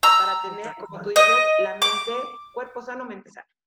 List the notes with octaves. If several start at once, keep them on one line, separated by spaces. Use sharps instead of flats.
A#5 E6
D#5
D6